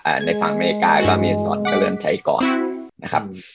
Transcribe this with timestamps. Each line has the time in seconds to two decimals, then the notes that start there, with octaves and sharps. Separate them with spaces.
0.21 G#3 G#6
1.00 G2 E3 F#4
1.65 F#5 D6 B6
2.41 C4 E4 F#4